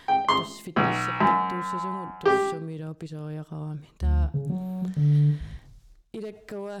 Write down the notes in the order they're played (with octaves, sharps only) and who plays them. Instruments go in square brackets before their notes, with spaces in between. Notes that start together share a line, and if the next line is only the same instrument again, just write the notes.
[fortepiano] G5
C6
B1
F#2
G4
[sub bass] D2
C#3
F#3
D3
G#1